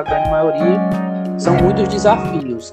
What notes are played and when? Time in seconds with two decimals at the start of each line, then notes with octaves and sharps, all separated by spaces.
0.06 D#5 G5 G#5
0.60 F#3 G#3 C#4 D5
1.45 C#2 F#5
2.07 D#3 F#4 D#6 E7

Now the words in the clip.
a grande maioria. São muitos desafios,